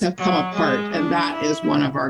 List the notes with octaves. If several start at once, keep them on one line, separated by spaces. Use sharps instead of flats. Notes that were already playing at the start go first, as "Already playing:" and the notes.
F#3
G#3
D4
E4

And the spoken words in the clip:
have come apart, and that is one of our